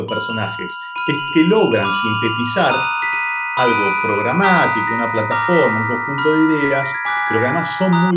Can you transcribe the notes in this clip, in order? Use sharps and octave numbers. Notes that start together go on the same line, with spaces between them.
B5 F6 F#7
F7
B5 F6 D#7
F7
F#7
F7
F7
F7
F7
D#7
B5 D6 F6 F7
F#7
F7
F7
F7
A#5 D#6 F#6 D#7
D#7
B6
D#7
B5 D#6 F#6
D7
D#7
D7
A#5 D#6 F#6 B6
A#6
A#5 D6 F6 A#6
A#6
B6
A#6
B5 F6
B6
D7
A#6
G#6
G#5 D6 F#6 B6
B6
G#6
A#6
A#5 D#6 F#6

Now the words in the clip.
de personajes? Es que logran sintetizar algo programático, una plataforma, un conjunto de ideas, pero que además son muy